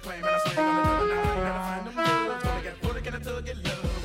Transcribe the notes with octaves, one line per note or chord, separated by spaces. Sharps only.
D#5
D#4
G#4
F#3
E4
B3